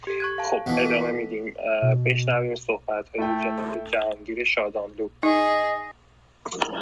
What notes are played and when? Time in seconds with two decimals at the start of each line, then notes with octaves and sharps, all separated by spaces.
0.07 G4 A4
0.20 C#6 F#6 G#6
0.38 F5 A5
0.66 B2 E3
0.86 A4 B6
1.82 B2
3.18 A3 E4 G5
5.23 D#4 G#4 D#5